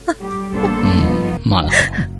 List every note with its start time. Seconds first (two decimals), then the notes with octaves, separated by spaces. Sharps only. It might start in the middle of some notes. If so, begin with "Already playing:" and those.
0.20 G3 G4
0.54 G3 A#3 B3 D4 A4 C5
0.96 F3 G3 B3 D#4 F4